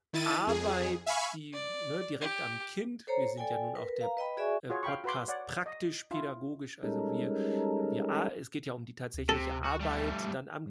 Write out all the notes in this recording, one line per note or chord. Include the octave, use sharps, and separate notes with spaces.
D#3 E4 A6 D#7
F2 G#4
E5 F5 G#5 B5 C#6
D5
G4
A4 C5 C#5 A#5
A4 D5 G5 G#5
A#4 B4
F5 A#5
B4 D#5 G5 B5
F#4 G#4 D5 E5 G#5 C#6
F4 F#4 G#4 C#5
F5 G5 B5 C#6
F#4 B4 B5 C6 D6
C#5 D5 F#5
D#5
E4 F4
G3 G#3 C#4 D#4 A4 A#4
D2
C3 A4
F#4
G3 A3